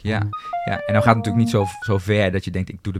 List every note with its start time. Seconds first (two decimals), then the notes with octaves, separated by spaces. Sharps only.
0.06 G#2
0.33 D#6
0.53 F5
0.76 D5
1.06 A#3
1.60 G#5
1.82 F#6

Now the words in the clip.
Ja. Ja. En dan gaat het natuurlijk niet zo, zo ver dat je denkt, ik doe de